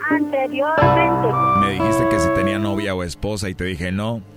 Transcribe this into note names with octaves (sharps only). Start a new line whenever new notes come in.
D4
C2 D5 A5 B5 E6
D6
E4 C#5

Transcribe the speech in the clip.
anteriormente. Me dijiste que si tenía novia o esposa y te dije no.